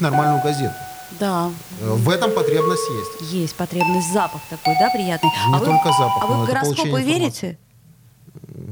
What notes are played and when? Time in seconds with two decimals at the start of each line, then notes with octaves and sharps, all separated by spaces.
0.13 F#5
2.11 C5
2.24 A4
2.36 A#4
2.60 C#6
3.81 A5
4.65 F#5
5.23 A#5
5.70 G5
5.89 B5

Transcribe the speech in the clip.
нормальную газету. Да. Э, В этом потребность есть. Есть потребность, запах такой, да, приятный. Не а вы, только запах, А вы в гороскопы верите?